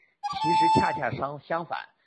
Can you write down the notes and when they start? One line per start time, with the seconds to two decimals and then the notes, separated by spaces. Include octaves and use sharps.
0.24 G#5
0.29 D6
0.35 G5
0.40 A5